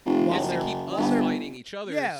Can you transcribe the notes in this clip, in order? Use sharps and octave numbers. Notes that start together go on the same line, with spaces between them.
F1
F#1
G1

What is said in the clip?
While it's they're to keep while us they're fighting each other, Yeah.